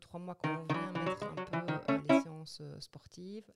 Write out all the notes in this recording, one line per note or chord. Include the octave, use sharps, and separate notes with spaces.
D#3
D#3
E3
E3
F#3
G#3
F#3
E3
D#3
A3 C#4
C#4 E4